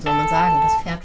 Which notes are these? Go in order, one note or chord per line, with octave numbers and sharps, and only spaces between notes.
A4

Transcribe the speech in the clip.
soll man sagen, das Pferd